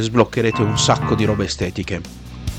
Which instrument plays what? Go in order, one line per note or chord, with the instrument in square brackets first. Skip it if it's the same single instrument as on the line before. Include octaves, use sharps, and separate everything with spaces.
[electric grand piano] B1 C6 E7 [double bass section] G#2 B2 D3
[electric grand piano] D#2